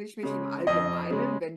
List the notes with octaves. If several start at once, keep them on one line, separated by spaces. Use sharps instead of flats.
C#3 G#3
F2 D#5
C#3 G#3